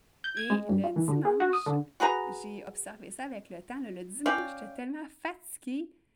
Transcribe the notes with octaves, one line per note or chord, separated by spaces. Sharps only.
G6
G#6
G#3
G2
F4
E3
D3
G#4
F#4
D#6
D3
F#4 G#4 B4 A#5
C#4 D5 F5 G5